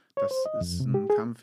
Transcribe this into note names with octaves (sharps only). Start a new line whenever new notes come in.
C#5
C5
D#5
F2
C3
G4
G#4